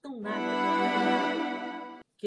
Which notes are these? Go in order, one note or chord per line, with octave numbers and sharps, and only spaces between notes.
G3 B3 D4 E4 F#5 B5